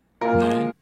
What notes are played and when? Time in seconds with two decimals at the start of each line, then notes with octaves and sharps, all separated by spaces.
0.21 A#2 F4 A#4
0.41 F3 G#3